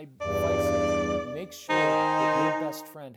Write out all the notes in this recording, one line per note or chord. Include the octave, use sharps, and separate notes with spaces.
E2 G2 D5
D#3 D#4 C5 G#5